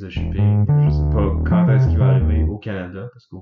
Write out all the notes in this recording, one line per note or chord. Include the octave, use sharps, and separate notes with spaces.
E1
G#2
D3
D2
D#1
F3
C3
E2
C3
D#2